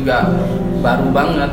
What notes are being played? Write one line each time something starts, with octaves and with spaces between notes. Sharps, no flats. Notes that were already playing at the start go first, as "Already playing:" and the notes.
B2 F3 G3